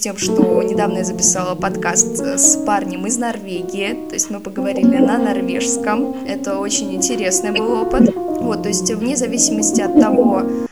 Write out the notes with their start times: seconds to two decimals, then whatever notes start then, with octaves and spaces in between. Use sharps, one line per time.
0.22 F#3
0.28 A3
0.52 F#3
0.75 F3
0.87 A3
1.00 A3
1.11 F#3
1.24 F3
1.35 D#3
1.59 F#3
1.71 A3
1.95 A#3
2.19 C#4
2.44 D#4
3.55 F#4
3.62 F4
3.86 D#4
4.57 C4
4.83 C#4
4.94 C4
5.05 A#3
5.16 C4
5.54 A#3
5.77 A#3
5.92 C#4
6.02 C4
6.25 C#4
6.49 D#4
6.74 C#4
6.93 F#4
6.98 F4
7.09 F#4
7.21 F#4
7.34 F4
7.45 F#4
7.57 A4
7.69 F#4
7.81 F4
7.93 F#4
8.04 F#4
8.16 F4
8.28 D#4
8.41 F3
8.64 F#3
8.89 F3
9.01 F#3
9.13 A#3
9.25 C#4
9.37 D#4
9.48 D#4
9.60 F4
9.73 F#4
9.85 F4
9.96 D#4
10.08 C4
10.20 C4
10.32 A#3